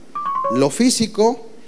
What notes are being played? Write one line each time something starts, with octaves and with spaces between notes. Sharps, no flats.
D6
C#6
C6
C#5 C#6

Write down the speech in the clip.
lo físico